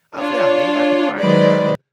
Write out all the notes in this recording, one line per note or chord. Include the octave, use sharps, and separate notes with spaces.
D4 F4 C#5
D#3 F#3 G#3 B4 C5 D5